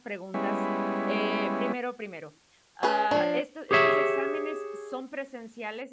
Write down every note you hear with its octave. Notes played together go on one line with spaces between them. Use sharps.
G3 G#3 B3 C#4 E4
C#4 G#4 B4
F3 D4 C#5
G4 G#4 C#5 E5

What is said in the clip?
preguntas. Eh, primero, primero, uh, ¿estos exámenes son presenciales?